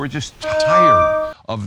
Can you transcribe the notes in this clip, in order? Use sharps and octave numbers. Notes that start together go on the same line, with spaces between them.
D#4
D6